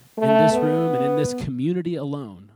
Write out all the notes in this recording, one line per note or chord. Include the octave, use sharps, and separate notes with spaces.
A3
B3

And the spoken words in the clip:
in this room and in this community alone,